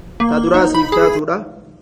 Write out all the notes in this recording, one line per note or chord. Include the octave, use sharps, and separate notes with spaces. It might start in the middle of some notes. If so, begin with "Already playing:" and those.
A#3
D#4
B5
G#4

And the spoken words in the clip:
ta duraa siif taatuudha.